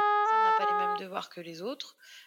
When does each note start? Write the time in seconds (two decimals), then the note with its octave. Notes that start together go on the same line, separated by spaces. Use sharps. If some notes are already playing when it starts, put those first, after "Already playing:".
Already playing: G#4
0.26 A4
0.60 G#4